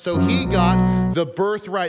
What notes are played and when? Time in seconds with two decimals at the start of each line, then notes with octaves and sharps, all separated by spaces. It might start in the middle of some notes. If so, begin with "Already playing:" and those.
0.12 F#2 F3
0.45 B1 F#3